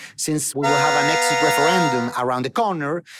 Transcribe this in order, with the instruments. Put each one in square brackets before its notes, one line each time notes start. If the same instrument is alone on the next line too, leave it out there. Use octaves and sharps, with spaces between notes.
[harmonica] B3 F5 A#5